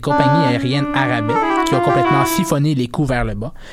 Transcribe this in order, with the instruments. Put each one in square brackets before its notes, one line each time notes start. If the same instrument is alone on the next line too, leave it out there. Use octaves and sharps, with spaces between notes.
[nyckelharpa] C#4 [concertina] D4
[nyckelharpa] D4
[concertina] A#4
A4
[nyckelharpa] E4 [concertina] G#4
[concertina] G4
F#4
[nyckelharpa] F4 [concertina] G4
[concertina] G4
[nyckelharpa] E4 [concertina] F#4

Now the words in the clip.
compagnies aériennes arabais qui ont complètement siphonné les coûts vers le bas